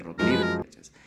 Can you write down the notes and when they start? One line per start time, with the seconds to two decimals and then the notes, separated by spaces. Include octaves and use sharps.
0.19 F#2 F3 G#3 A#4
0.31 B4
0.43 A#4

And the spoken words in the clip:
rock libre, cachas.